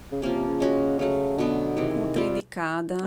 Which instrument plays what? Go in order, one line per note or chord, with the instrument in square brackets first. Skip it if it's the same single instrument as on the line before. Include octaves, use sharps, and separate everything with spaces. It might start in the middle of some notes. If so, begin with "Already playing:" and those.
[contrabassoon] C#3
[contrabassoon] C3 [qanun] F3 A#3 C#4
[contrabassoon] C3
C#3
[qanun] G#3 C#4 F#4
[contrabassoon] C#3 [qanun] F#3 A3 C#4
[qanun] B2 F#3 B3 [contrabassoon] D3
[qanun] C3 E3 G#3 [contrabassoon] D#3
[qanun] G3 C4 F4